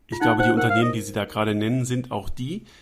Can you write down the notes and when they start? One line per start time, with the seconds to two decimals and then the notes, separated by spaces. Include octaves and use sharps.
0.12 F4
0.21 D#4 F#5
0.39 C5 F#5
0.57 A#4 F#5
0.69 F5
0.82 D#5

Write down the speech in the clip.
Ich glaube, die Unternehmen, die Sie da gerade nennen, sind auch die,